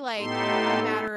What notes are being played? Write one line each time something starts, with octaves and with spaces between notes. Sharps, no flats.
A2 B3 D#4 G4 A4 C6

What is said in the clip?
like a matter